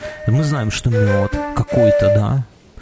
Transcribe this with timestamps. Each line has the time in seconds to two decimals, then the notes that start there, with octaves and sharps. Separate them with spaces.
0.02 D#5
0.92 B4
1.06 C5
1.32 D4
1.69 D5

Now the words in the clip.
Мы знаем, что мед какой-то, да,